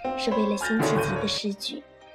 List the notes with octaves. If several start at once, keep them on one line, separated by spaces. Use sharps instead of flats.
C4
C5 C#5 B5
G#5 F6 G6 A6 A#6
D3 D#3 E4 G#4 A4 C#5
D1 G1 G6 D#7
C#5